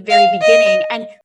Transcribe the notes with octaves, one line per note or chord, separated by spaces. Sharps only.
F5
D#5